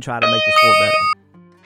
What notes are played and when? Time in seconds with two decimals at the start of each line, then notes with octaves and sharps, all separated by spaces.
0.23 D#5
0.56 D#6 C#7